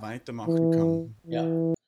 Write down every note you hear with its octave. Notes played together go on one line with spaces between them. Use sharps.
E3
E3